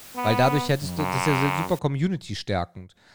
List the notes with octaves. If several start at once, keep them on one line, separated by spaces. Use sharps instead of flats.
B3
F#2